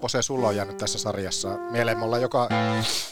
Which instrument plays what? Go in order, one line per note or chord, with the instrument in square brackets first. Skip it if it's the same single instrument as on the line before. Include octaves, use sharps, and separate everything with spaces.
[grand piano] G3
[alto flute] F4
[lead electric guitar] A2 [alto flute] B4 [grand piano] F5 G5 G#5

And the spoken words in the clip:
Pose, sulla on jäänyt tässä sarjassa mieleen? Me ollaan joka